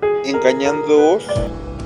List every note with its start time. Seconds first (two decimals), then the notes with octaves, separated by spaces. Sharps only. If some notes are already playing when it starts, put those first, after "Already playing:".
0.02 G#4
0.34 A#4
0.65 A#4
0.97 B4
1.29 D5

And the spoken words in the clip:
engañándoos